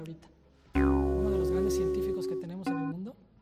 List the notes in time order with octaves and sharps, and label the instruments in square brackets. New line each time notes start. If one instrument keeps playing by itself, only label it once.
[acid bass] C#2 [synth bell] C#4 [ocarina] F#4
[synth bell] C#4